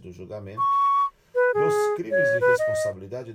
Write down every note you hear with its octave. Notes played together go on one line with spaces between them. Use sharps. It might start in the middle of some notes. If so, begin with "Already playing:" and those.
C#6
B4
G#4
C#5
B4
D#5